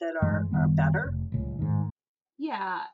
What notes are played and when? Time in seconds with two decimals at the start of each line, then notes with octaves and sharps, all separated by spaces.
0.22 G2 E3 G#3
0.51 F#1 D#3 G3 B3
1.05 F1
1.32 D1 C#2
1.59 G#2 D#3